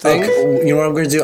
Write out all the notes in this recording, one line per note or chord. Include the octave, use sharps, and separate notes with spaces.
F#5
E5
B4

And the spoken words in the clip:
thing. Okay, you know what I'm going to do?